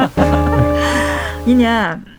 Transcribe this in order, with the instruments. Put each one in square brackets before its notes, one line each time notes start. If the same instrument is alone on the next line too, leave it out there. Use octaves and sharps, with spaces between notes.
[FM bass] D#2 [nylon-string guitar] D4 [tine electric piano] G#4 C5 G#5 [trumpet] D5